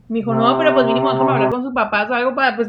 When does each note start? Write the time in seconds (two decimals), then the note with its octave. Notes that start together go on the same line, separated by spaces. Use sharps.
0.22 C3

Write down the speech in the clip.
Me dijo, no, pero pues mínimo déjame hablar con sus papás o algo para, pues,